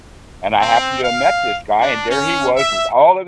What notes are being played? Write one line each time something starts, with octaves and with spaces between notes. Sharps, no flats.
C4
F5
D4
C#4
E5